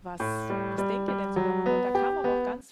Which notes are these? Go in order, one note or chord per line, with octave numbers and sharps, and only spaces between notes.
A2
G3
G3
G3
F#3
B3
G4
B3